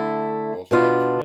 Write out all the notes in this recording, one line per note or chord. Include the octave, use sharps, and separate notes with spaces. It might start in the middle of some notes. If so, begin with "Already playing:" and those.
Already playing: D3 A3 E4
B2 B3 D4 F4